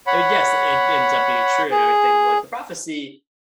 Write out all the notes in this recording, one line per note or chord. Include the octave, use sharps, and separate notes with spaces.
C#5 F#5 B5
G#4